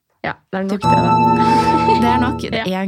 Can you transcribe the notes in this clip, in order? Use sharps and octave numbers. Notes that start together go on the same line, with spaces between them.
E2 A#2 A5 E6